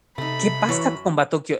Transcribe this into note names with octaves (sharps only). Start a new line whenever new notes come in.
C3 A3 D#4 B5
F#2 E3 F#3 C#5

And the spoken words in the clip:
¿Qué pasa con Batokio?